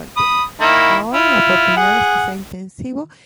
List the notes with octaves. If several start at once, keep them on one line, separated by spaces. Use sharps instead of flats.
B5 D#6
D#3 A#3 E4
E4 F4
G#4 F#5